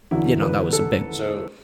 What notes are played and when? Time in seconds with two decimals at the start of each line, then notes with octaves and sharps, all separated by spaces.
0.11 E2 D3 F#3 E4
0.42 B4
0.73 A4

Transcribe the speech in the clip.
you know that was a big So,